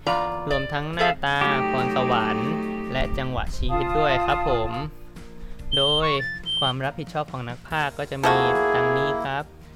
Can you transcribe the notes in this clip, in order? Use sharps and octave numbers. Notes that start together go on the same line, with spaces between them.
E2 F4 D5 A#5
D5
G#4 A4 E5 F5
F#3 A3 D#4 G4
F4 F5 A5 D#6
G7
C#6
A6
G7
F3 A3 A#3 E4 F#4 G#4